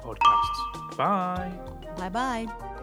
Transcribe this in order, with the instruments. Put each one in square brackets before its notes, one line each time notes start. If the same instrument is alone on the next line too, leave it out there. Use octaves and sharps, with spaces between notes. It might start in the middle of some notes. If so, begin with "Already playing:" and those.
[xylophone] A#5 D6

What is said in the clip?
podcasts. Bye. Bye bye.